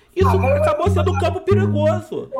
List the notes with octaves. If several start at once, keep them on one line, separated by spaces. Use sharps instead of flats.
F#2
F#2
G#2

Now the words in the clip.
Isso ah, acabou sendo um campo perigoso.